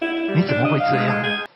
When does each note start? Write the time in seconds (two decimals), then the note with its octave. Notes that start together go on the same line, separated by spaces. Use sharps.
0.01 E4
0.14 E4
0.28 G3
0.48 D4
0.65 D#5
0.80 F5
0.93 G#3
1.07 G#3
1.23 G#5